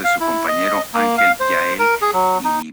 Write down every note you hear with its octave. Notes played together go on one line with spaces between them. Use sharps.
F5
E4
D#5
A#3
F5
C5
A#4
G#4
F#3
D#4